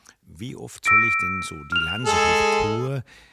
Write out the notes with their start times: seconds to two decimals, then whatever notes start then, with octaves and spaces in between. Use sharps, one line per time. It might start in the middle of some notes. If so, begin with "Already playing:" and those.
0.85 E6 A#6 D7
1.72 F6 F7
2.05 G#3 G#4 A4